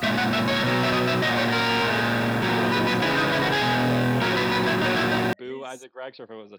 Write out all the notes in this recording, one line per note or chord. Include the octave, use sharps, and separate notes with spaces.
A#2 G#3 E5
F#5
E5
C#5
B2 F#3
E5
D#5
E5
A#2 F#3 D#5
C#5
A#4
A#2 G#3
A#2 F#3
B4
B4
C#3 E3 G#3 E4
D#4
E4
F#4
G#4
B2 G#3
A#2 F#3 A#4
B4
B4
E4
A#2 F#3 D#4
E4
D#4